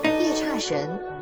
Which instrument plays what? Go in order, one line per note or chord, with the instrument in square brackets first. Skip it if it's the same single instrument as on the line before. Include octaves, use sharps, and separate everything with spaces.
[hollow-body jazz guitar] D#4